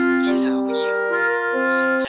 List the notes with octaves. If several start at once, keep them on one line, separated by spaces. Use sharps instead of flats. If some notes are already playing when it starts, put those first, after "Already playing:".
Already playing: C4 F4
G3
A#4
F4
C4